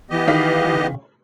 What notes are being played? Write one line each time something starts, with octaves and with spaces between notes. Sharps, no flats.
E3 B3 G4 D#5
D#3 F5 B6